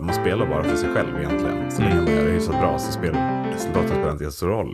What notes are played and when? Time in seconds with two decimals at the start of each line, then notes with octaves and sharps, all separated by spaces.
0.08 A2 G4
0.22 A3
0.39 C3
0.53 A3
0.64 D4
0.68 A3 F4
0.84 C4 F4
0.99 D3
1.15 F3
1.29 G3 D4
1.45 F4
1.60 C3
1.76 F3
1.81 G4
1.91 G3 F4
2.06 A3 F4
2.22 D3
2.37 G3
2.52 A2 C4
2.68 G3
2.83 A2
2.98 F3
3.13 C3 C4
3.28 G3
3.44 A3
3.60 F4
3.75 C3 A3
3.91 G3 A3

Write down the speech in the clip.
Man spelar bara för sig själv egentligen. Så länge man gör det hyfsat bra så spelar resultaten spelar inte så roll.